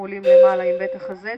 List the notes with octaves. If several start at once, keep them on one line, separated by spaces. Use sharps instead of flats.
C5